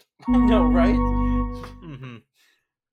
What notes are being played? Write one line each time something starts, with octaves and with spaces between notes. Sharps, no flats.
G1 B3 A#5 C#6